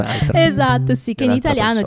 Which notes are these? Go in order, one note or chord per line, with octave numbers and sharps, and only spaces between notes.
D3
C#3
G3
C3
C3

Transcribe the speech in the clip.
altro. Esatto, sì, che in italiano persona.